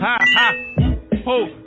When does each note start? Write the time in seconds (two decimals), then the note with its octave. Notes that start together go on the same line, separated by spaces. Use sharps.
0.21 B6
0.26 F7
0.32 F#7
0.37 A#6
0.42 E7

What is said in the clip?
Ha ha. Ho.